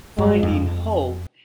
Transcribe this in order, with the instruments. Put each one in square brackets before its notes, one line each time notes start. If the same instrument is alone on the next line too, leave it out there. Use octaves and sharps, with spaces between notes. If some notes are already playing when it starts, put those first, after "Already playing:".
[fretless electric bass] G2 [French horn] G#3
[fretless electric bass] F2